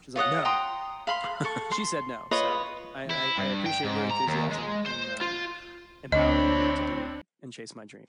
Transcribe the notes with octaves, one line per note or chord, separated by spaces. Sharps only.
F4 C#5 D#5 F#5
G5 A#5 C6 D#6
F5 B5 C6
A4 C#6
C6
F4 B4 C#5 D#5
E4
G2
G5
G#2
A#5
D#2
G#3
C5
F4
D2 C4 D4 C#5 D#5 B5